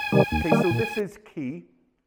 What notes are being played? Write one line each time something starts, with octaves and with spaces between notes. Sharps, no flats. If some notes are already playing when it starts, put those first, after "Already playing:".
Already playing: G#5
C3 D#3 G3
D#2
D#3 G3 A#3
A#2